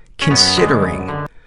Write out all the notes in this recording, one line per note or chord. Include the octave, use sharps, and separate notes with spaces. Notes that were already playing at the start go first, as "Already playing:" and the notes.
C#4
F#2 B3
D3 G#3
F#2
D3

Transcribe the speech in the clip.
considering